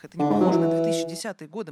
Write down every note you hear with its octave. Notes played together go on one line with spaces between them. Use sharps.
D3
G#2
F#3
E3